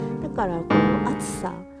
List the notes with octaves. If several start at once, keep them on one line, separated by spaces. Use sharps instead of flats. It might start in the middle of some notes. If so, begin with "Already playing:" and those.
Already playing: D3 G3 A#3
G#2 D3 G3 A#3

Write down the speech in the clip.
だからこう暑さ